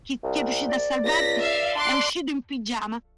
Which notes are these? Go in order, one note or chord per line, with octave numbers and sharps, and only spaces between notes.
C2
D5
C#2 A#6 B6
E5 F5
D4 C6 D6 F#6